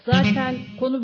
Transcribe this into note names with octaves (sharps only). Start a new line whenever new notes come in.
F#3
G#3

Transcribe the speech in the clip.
Zaten konu